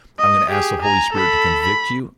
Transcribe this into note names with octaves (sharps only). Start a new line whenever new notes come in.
D#5 D#6
G4 G#4
G#5 A#5
A4 B5
B5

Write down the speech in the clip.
I'm going to ask the Holy Spirit to convict you.